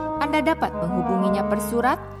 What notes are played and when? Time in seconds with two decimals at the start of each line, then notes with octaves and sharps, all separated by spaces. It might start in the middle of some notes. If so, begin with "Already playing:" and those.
Already playing: D#4
0.73 G#3
0.88 B3
1.03 A#3
1.18 G#3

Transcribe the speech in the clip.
Anda dapat menghubunginya per surat